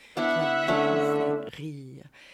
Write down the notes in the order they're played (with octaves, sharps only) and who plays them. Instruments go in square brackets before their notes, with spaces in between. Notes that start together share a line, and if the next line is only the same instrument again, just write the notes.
[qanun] B3 D4 E4 [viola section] E5 F#5
[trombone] D3 [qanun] A3 C#4